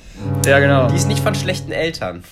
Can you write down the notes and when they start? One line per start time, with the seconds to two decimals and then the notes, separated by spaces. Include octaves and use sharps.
0.17 G2 C#3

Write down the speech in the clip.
ja, genau. Die ist nicht von schlechten Eltern.